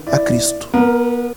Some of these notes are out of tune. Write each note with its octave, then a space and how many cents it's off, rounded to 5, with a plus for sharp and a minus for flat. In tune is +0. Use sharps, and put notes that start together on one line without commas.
E4 +0 D5 +0
B3 -35 A#4 +5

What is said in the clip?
a Cristo.